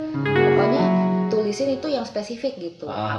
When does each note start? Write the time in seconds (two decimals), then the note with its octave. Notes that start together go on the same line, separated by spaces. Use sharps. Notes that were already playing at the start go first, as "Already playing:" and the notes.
Already playing: D#4
0.14 C#3
0.26 G#4
0.35 A#3 F#4
0.57 E4
0.79 F#3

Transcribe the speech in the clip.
Mhm. pokoknya tulisin itu yang spesifik gitu Ah.